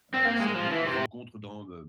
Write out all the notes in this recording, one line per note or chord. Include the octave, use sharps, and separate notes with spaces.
C4
A#3
G#3
F3
E3
C3